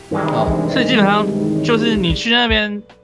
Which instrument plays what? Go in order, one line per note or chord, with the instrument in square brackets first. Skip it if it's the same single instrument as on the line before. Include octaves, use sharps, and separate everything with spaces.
[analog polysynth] G2 C3 D#3 E3 G3 G#3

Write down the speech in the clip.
哦，所以基本上就是你去那边